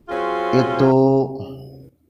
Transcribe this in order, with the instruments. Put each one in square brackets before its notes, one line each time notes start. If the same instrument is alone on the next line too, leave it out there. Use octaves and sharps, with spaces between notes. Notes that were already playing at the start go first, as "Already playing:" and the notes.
[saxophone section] F#3 C4 C#4 F4 G#4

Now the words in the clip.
itu